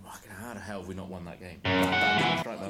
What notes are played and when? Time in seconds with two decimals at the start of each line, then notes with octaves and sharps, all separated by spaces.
1.65 F#2
1.92 G#3 F#5
2.18 E3 E4